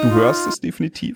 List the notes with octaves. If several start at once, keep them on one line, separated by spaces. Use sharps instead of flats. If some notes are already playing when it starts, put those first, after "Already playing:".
Already playing: D#4
F4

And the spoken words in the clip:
Du hörst es definitiv.